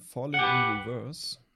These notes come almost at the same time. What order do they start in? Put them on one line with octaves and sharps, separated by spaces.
F#5 G4 B4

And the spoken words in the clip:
Falling in Reverse.